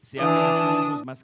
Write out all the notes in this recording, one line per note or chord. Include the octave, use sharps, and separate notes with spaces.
E3 D4 D#6